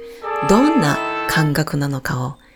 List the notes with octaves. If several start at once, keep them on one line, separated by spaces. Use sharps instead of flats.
G#4 A4 D5
D#3 E4 A4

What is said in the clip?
どんな感覚なのかを